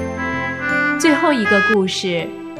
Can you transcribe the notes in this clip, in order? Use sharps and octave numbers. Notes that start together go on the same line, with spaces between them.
E4
D4
E4
G#4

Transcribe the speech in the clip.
最后一个故事：